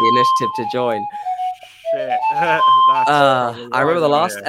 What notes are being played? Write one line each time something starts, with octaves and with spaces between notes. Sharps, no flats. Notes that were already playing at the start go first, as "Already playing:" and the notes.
Already playing: C6
C6
A5
G#5
G#5
G#5
F#5
F#5
E5
D#5
F#5
A5
G#5
A5
C6
A5
C#5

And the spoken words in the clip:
the initiative to join. Shit. That's Uh, I remember the last yeah.